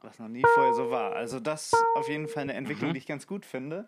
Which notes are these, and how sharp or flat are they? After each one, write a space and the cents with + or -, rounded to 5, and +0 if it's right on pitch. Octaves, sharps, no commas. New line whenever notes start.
A#4 +5
A#4 -25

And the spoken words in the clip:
Was noch nie vorher so war. Also das auf jeden Fall eine Entwicklung, die ich ganz gut finde.